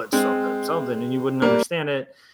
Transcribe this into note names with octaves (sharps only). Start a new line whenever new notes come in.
G#3 C4
G3 A#3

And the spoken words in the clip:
it's something, something. And you wouldn't understand it.